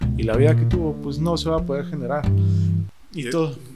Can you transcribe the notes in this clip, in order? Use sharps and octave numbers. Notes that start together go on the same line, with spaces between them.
C#2 B2
A#2
D2 D3
F3
G2 E3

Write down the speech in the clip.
y la vida que tuvo, pues no se va a poder generar. Y, todo.